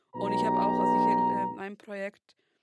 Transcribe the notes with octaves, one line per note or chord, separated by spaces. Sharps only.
B1 B2 G4 B4 A#5